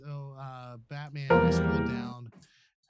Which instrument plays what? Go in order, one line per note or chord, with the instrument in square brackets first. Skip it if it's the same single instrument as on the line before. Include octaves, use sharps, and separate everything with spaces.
[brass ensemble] E2 [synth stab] F3 [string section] G3 A#3 [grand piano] A#4